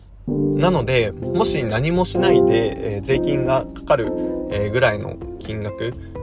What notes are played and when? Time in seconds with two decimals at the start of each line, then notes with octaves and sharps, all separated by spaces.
0.27 D3 G3 A#3 D4
1.22 C3 G3 C4 F4
2.15 C3 G3 C4 F4
3.09 F3 C4 D#4
4.03 F3 C4 D#4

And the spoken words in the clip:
なので、もし何もしないで、えー、税金がかかる、えー、ぐらいの金額